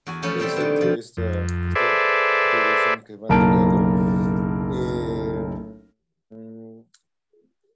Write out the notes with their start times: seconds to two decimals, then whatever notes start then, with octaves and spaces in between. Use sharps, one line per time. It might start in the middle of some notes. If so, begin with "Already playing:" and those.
0.07 E2 F#4 G#5
0.22 E3 F3 A3 B3 C#4 E4
0.39 B2 G3 C4 A4 E5
0.56 D3 D#3
0.81 F3
1.17 F2
1.75 G#4 A4 B4 C5 D5 E5
3.29 F#1 B1 A#3 A#4 A5 D7